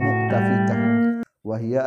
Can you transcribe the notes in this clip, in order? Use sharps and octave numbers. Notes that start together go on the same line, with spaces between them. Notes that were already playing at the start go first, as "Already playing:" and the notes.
Already playing: A2 F#4
G3
A#3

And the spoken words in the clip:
mu'tafikah. Wahia